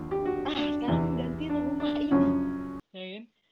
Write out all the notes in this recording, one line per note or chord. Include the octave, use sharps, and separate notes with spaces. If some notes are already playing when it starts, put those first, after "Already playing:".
Already playing: D#2 D3 F3
G4
F#4
D4
E2 C3 E3
D4
D4
F#2 C#3 F3 C#4